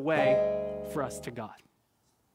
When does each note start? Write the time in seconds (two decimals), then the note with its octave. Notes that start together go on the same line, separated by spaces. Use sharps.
0.14 D2 G3 G#4 D5 D#5 G5